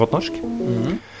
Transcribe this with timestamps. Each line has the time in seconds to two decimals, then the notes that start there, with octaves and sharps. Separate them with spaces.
0.11 E4
0.27 E4
0.43 A#3
0.60 F#3
0.76 E4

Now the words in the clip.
godt norsk. Mm.